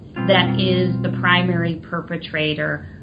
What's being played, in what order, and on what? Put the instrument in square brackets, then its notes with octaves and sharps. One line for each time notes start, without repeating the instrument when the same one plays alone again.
[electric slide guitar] B2 G3 C4 F4